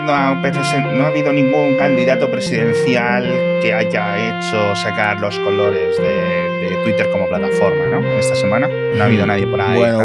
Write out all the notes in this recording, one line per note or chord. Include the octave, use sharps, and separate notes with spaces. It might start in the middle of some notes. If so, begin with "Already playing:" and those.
Already playing: F4
F3
F3
D3 F4
C5
G3
F3
A#3
G3
F3
D3 A#4
F3
G3
G3
F3 C5
F4
G4
A#4
F3 C5
G3
F3
C5
G3 A#4
F3
D3
C3
C5
A#4
G4
A#2
G2